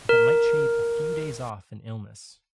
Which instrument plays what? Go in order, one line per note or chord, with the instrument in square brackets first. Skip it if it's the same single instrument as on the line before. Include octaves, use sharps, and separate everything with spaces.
[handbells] A#4